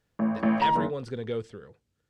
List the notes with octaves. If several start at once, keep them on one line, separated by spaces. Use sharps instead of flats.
A1
A1
A#5
F#1